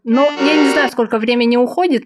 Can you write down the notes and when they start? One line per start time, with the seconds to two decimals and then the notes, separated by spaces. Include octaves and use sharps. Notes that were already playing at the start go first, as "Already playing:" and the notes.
0.11 D4
0.37 G3 F#4 A#4